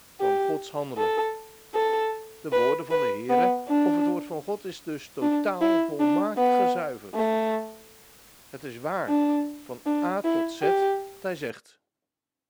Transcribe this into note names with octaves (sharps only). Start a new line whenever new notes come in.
G4
A4
A4
B4
B4
B3
D4
D4
E4
D4
B3
A3
D4
D4
E4
G4